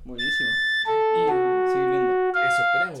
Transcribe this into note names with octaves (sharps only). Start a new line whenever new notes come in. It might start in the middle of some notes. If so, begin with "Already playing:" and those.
A6
A4
F#4
F5